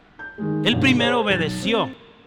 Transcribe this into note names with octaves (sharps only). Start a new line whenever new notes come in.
G6
D#3 G#3
G#2 B2 D3 F3
G#4 B4 C5 D5
B1 A6
C4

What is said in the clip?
Él primero obedeció